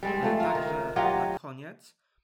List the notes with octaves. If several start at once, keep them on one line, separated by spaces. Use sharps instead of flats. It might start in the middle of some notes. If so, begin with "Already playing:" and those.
G3 G#3 C4
F3 A3
D#4 F4
D#3
F#3 F4 G4 D#5